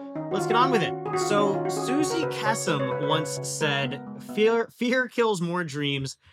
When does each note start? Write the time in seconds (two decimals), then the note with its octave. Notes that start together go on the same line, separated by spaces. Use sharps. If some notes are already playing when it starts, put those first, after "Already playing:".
Already playing: C#4
0.16 D#3 D#4
0.31 F#4
0.38 D#3 F4
0.50 F#4
0.61 D#3 F4
0.73 F#4
0.84 C#4
1.06 D#3 G#4
1.13 F#4
1.21 F4
1.31 D#3 D#4
1.37 C#4
1.41 D#4
1.53 D#3 F4
1.65 F#4
1.76 C#4 G#4
1.88 F#4
1.99 C#3 F#4
2.10 A#4
2.23 C#3 B4
2.46 C#3 C#5
2.68 G#3 B4
2.80 C#5
2.91 C#3 B4
3.03 B4
3.10 C#5
3.14 C#3 B4
3.37 C#3
3.61 G#3 A#4
3.83 B3
4.07 G#3
4.29 B3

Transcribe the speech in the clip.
let's get on with it. So Suzy Kassem once said, "Fear fear kills more dreams